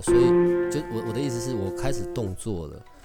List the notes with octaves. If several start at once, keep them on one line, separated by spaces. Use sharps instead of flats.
F3 F4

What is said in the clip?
所以就我我的意思是我开始动作了，